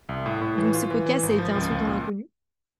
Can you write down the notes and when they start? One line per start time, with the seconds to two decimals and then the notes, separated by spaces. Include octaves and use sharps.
0.09 C2
0.26 A2
0.41 A2
0.58 E3
0.74 F4
0.91 E3
1.06 E3
1.23 G#1
1.38 F3
1.55 C#2
1.71 C#2
1.87 A#2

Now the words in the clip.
Donc ce podcast, ça a été un saut dans l'inconnu.